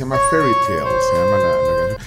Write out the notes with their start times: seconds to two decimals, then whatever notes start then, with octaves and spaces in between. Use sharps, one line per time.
0.13 C#5
0.85 C5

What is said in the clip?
llama Fairy Tale, se llama la, la canción.